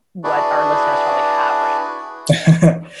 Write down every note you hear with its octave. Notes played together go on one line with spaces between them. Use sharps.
D4 E4 F#4 G#4 B4 D5